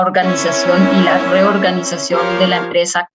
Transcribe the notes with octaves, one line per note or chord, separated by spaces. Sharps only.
C4 C#4 E4 A#4 C#5 E5
F3 G4 A#4 C5 C#5 F5